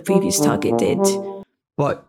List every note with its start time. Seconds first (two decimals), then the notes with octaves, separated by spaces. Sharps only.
0.09 G3
0.39 D3
0.69 A#2
0.98 G3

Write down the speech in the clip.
previous target did. But